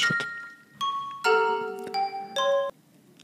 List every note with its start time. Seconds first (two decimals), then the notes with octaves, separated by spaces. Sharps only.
0.03 F6 A#6
0.81 C#6
1.24 G4 A4 F#5 A#5 F6
1.94 G5
2.36 C#5 C6